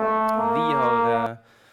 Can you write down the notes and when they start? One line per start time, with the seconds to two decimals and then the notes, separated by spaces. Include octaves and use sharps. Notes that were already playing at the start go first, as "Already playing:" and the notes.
Already playing: A3
0.38 A#3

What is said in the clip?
Vi har eh,